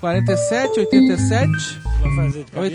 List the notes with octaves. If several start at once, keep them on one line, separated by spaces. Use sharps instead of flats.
A#2
D5
A4
C4
G#2
D#3
G6
A1
C#3